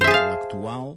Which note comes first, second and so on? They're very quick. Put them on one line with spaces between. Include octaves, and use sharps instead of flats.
C5 E5 G#4 A5 F5